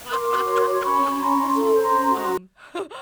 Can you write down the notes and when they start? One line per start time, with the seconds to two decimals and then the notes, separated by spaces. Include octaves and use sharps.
0.11 A#4 C6 D6
0.29 F#4
0.47 C#5
0.65 C#5
0.83 C#4 B5 C#6
1.01 C#4
1.19 C#4 A#5 C6
1.38 C#4
1.55 A4
1.74 C5
1.80 A#5 C6
1.91 C#4
2.03 A#5 C6
2.09 F#4